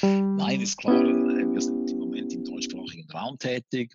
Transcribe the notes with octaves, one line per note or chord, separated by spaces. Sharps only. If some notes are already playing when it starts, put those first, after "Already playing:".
G3
B3 C#4 E4 G4